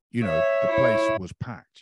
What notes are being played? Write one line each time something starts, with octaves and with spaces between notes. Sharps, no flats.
C#5 E5
E4 C#5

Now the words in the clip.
you know the place was packed.